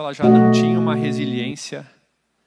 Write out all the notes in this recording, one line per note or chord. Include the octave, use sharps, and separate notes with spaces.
B2 A3 F#4 D#5 F#5